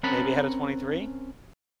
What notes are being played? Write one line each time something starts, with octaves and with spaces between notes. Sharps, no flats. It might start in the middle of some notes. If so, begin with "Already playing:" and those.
C4 C#4 A#4 F#5 A5 B5